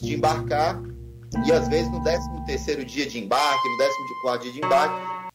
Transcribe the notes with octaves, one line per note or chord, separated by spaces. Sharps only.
C2 A#2
C2 D#3 A3 A#3 G5 B5
C6
F#3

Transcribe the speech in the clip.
de embarcar, e às vezes no 13 terceiro dia de embarque, no 14 quarto dia de embarque,